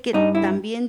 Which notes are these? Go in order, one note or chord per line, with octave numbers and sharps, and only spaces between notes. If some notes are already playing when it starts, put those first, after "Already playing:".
G2 D#4
E4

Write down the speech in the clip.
que también